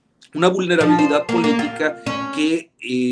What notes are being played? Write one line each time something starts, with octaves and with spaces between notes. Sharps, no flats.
F3
C5
A#3
A#3
F4
C#4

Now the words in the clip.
Una vulnerabilidad política que